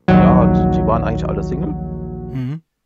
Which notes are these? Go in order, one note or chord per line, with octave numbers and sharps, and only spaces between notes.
A#1 D#2 F#3